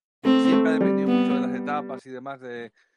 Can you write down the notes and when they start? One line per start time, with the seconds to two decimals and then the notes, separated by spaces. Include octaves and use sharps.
0.24 A3 C4
0.52 A3
0.81 G3
1.07 B3